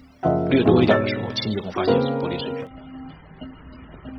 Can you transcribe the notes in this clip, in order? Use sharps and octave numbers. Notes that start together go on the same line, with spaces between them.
F#1 F3 D#5 E5 F#5
B1 E2 G#2 F3
G#2 B2 C#5 D#5 E6 A6
F#4
C#3 A#3 C4 A#4 B4